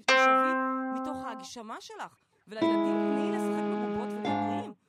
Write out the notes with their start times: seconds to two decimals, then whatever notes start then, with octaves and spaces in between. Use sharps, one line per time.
0.08 C4
2.61 G#3 E4
4.25 G#2 D4 F5